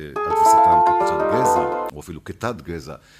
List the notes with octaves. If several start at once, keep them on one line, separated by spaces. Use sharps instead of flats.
G#4
A4
E4
F5
F4
F4
G3
D#4
A4
B3
F4
C5